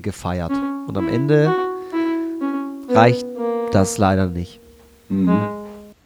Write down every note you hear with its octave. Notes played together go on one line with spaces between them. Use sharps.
C#4
E4
F#4
E4
C#4
B3
A#3
G#3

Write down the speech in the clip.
gefeiert. Und am Ende reicht das leider nicht. Mhm.